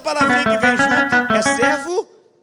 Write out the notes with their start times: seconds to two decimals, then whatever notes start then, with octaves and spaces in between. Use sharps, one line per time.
0.21 C#4
0.30 B3
0.46 A3
0.63 B3
0.79 C#4
0.91 B3
0.96 C#4
1.12 B3
1.30 A3
1.46 C#4
1.62 C#4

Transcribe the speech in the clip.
palavrinha que vem junto é servo